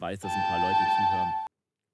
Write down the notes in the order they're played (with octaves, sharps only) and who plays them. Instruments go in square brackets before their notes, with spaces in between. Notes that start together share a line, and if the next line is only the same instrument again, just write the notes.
[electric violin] G5 A5